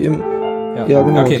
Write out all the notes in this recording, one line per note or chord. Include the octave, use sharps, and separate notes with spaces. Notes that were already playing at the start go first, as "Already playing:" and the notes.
Already playing: A2 E3
A4
G4
A4
F5
G2 F3 G5
G5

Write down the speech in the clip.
Eben, ja. ja, genau. Okay.